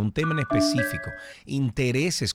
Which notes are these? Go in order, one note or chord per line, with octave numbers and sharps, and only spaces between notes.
D6 F#6
D4 E5 D6
C#5 G6 G#6 B6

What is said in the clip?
un tema en específico, intereses